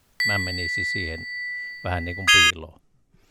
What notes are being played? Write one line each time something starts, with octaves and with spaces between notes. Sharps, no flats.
B6
D#6 G#6 C7 D#7 F7 G7